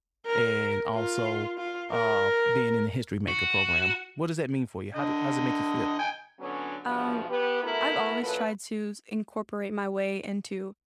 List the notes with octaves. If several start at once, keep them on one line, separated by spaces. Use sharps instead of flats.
A#4
F4
F4
A#4
F#4
D3 D#5
G5 G#5
D3 F#3 B3 C#4
E2 G2 B2 F3
B3 G4 B4
A3 B3 E4 F#4 A#4
F#2 A#2 F3 F#3 A4 B4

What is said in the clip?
and also uh, being in the History Maker program. What does that mean for you? How, how does it make you feel? Um, I've always tried to incorporate my way into